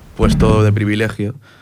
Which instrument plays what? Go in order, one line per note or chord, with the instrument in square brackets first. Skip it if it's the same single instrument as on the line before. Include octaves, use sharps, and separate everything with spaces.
[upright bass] A3
D3
D#3
G#2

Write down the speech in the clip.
puesto de privilegio